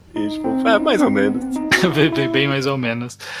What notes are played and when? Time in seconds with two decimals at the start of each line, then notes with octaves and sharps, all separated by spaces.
0.16 D#4
0.44 C4
0.65 E4
0.72 D#4
1.00 C4
1.28 B3
1.42 C4
1.56 D#4
1.71 F#4
1.85 E4
2.12 E4